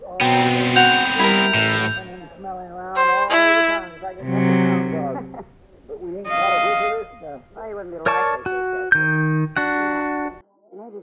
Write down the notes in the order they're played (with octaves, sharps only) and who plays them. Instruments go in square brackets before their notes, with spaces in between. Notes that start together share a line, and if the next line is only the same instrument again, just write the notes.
[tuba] B2 [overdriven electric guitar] B3 C4 [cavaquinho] G5
[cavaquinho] F#4 [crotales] G6 F7
[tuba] G3 [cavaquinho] E4 A#4
[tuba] A1 [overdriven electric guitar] A2
[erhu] C5
E4
[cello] C3 F#3
[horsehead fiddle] D#5 F5
[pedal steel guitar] A#4 C#5 D5 A5 C#6
F#4
D#3 G6
D4 F#4 F#5